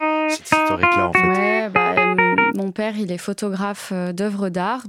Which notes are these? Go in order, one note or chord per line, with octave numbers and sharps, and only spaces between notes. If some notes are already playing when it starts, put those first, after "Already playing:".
Already playing: D#4
D#4
F4
F#4
G#4
G#4
A#4
A#4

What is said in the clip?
Cette historique-là, en fait. Ouais, bah, euh, mon père, il est photographe euh, d'œuvres d'art.